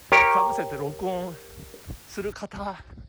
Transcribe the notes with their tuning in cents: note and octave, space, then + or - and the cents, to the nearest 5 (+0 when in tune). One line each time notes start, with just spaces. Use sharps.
G4 +0 A#4 +0 C#5 -20